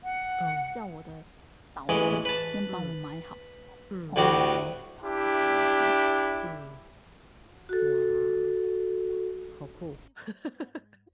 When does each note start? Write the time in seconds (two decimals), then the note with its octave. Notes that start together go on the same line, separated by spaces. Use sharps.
0.04 F#5
1.89 A1 E3 G#3
2.25 B4 A5
4.16 D2 A2 G3 D4 F#4
5.03 D4 E4 G4
7.69 F#4 A4